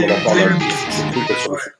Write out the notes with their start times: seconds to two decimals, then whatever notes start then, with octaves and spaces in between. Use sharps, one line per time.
0.09 D#5 E5
0.28 F3
0.61 G4 G#4
0.87 D#2 G#3
1.13 D#3 A#5
1.27 B4 D#5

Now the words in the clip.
m'en parle, là, ce truc là sur ouais.